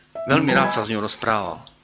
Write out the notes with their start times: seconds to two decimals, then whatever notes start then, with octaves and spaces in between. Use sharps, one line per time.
0.15 E5
0.32 C#3
0.48 F3 G3 B4 A5 G#6
0.63 D#5 G#5 B5 E6 G#6